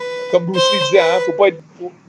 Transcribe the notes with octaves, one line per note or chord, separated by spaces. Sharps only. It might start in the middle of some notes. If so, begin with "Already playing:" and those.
Already playing: B4
C5
B4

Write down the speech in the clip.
comme Bruce Lee disait, hein, faut pas être.